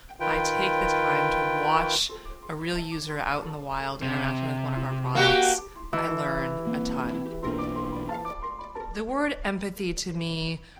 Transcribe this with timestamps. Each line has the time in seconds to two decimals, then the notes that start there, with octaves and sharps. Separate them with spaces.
0.20 D#3 F4 B4 G5
4.02 C3
5.15 A#3 F#4 G4
5.93 E3
6.67 A#3 C4
7.45 B1 A#3 D4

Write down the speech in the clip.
I take the time to watch a real user out in the wild interacting with one of our products, I learn a ton. The word empathy to me